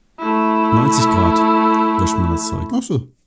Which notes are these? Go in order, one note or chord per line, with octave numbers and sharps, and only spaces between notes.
A3 E4